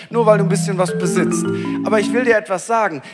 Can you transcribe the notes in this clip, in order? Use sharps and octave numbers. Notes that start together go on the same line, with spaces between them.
E3
E3
G3
G3
F3 A4
A3 G4
F4
F3 E4
A2 G4
C#4
A3
C#4